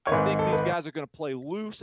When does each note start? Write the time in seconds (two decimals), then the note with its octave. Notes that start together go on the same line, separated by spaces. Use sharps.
0.07 C#5
0.12 G#1 G#2 D#3 G#3 B4
0.39 A4
0.53 B4